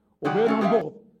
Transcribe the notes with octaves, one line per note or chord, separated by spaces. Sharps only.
D#3 F#3 G#3 G4 D5 F#5
A3 C#4 A4
G#3 G4 A#4 C#5 E5 F5